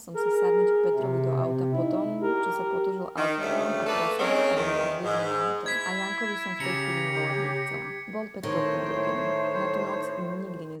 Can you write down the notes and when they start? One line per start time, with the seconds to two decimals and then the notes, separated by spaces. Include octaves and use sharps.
0.15 G#4 A#4
0.92 C3
1.37 C3 C4
1.74 D#4 E4
2.22 G4 A#4
3.16 D#3
3.40 D2 C#3 G3 A3
3.86 A3 A#3 F4 A4 B4
4.19 C4 C#4 D#4 G#4 A#4
4.56 E2 D#3
5.04 G#2
5.66 E4 G#6 B6
6.60 C#3 G4 A#5 C#7
8.43 A2 D#3 C5 C#5